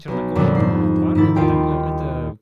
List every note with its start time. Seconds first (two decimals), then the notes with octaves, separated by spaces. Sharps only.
0.08 B1
0.35 F2 A#2 D3 F#3 G3
0.55 G#2 C7
1.15 G#2 D#3 E4 A6
1.36 D#2 D#3 F4 G5